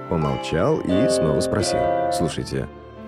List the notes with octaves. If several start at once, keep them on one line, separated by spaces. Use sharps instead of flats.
G#5 C6
C4 G4 C5 D5 D#5
E4 F4 C5 C#5 D#5 F5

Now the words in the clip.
помолчал и снова спросил. «Слушайте,